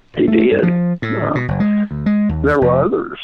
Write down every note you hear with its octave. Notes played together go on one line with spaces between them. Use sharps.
A3
G2
F3
A2
B2
F#1
G#3
D2
G#3
D#2
F1